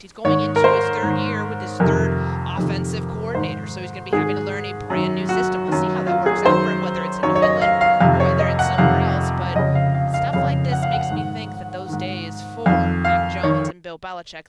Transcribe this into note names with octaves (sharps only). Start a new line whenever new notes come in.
G#2 D#3 C#5
A#4
C5
G#2 D#3
F2 C3 D#3 A#4
F2 C3 D#3
G#2 D#3 C5
G#2 D#3 G#4
F#2 D#3
F#4
F#2 D#3
F4
G#4
F#2 D#3 C5
F#2 D#3 C#5
C#5
D#5
F5
F5
F2 C3 D#3 F5
C#5
D#5
F#5
F2 C3 D#3 F5
F2 C#3 D#5
F5
F5
F5
F2 C#3 F5
F#5
F5
F#5
G#2 D#3
G#2 D#3
F2 D#3 F5
F5
D#3 C#5